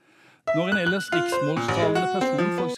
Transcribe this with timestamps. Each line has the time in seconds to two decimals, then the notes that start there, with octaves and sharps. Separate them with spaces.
0.47 E5
0.72 F#6
0.86 F#6
1.12 F4
1.32 C5
1.57 A#2
1.68 A1
1.82 G#3
1.95 F#4
2.21 C4
2.38 F3
2.58 B3